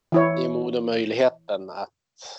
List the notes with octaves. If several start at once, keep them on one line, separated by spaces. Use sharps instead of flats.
E3 E4 C#5